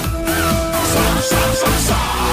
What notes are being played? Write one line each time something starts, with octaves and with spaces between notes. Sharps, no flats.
E4
C5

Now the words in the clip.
爽爽爽爽。